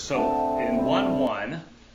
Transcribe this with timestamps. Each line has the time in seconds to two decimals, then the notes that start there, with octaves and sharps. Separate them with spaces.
0.14 D3 A3 C4 F#5 A5
0.77 C3 G3 C4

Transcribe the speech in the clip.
So in one one